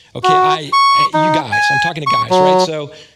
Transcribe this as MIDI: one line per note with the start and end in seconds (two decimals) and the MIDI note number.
0.23 0.54 66
0.73 1.05 85
1.14 1.40 63
1.52 1.89 80
2.07 2.22 85
2.30 2.64 54